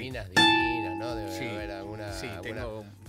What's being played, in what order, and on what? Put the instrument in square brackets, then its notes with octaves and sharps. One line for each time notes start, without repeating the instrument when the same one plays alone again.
[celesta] E4 G#5 [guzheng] A5